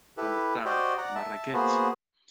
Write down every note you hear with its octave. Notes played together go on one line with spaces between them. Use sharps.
E4 G4 A4 B4
F#4 G4 C5 D5 D#5 G5
D5 F#5 A#5
E5 A5
A#3 B3 F#4 G#4 C5